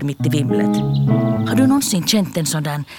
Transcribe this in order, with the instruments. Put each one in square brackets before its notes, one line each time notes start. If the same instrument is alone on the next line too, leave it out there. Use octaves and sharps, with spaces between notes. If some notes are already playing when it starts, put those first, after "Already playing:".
[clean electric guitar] B2
G#3 D#4 G#4
C#2
B2 A3 E4
A2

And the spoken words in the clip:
mitt i vimlet. Har du någonsin känt en sån där